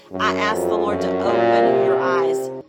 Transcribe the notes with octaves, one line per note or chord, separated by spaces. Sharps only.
F#2
F2
F#2
A#2
C3
C3